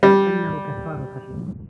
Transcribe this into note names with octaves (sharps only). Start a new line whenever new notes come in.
G3